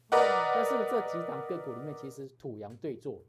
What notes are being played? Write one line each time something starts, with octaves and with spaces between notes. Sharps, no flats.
A#4 B4 D5 D#5 F#5